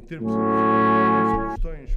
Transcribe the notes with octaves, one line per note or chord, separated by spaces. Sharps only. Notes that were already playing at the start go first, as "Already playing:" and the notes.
A2 F#3 C#4